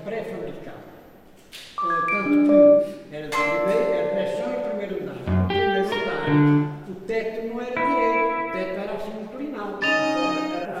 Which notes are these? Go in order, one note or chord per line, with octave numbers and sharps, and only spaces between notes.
D6
G#6
D7
D4
D5
A#3 D4 C6 E6
F#2
G4
A#4
D3
E4
C#4 D#4 D#5 A6 F7